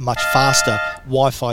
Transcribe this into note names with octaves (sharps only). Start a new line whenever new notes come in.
D#5 F5 A5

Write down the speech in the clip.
much faster Wi-Fi